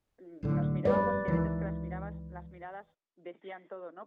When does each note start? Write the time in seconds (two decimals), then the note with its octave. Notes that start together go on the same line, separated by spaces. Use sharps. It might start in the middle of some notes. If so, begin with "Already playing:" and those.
0.43 B1 A2 D3
0.85 F1 G2 B4 D5
1.27 C#2 D#3 E3